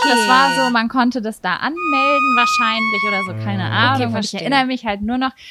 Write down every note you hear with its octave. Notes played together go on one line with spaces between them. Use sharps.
A#5 F#6
D#6
C#6
A2